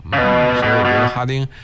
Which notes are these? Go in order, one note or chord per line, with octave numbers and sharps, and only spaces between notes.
C#3
B2
B2
B2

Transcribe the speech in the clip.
嗯，所以我觉得哈丁